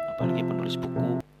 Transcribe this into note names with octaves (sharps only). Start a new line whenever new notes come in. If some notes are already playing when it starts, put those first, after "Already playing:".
Already playing: E5
C3 F3
C3 F3